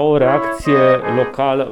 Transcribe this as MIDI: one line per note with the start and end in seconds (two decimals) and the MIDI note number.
0.20 0.53 64
0.20 0.53 73
0.64 0.94 54
0.64 0.94 59
0.64 0.94 72
0.64 0.94 73
0.64 0.94 75
1.01 1.27 56
1.01 1.27 59
1.01 1.27 60
1.01 1.27 62
1.01 1.27 63
1.01 1.27 68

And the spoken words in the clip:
o reacție locală,